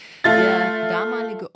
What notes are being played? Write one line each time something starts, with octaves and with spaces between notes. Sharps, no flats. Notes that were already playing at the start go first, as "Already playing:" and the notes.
A3 F4 A6